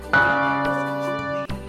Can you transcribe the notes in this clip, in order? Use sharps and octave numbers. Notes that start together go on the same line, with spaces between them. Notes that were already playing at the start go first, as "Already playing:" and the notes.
C#3 D5 F#6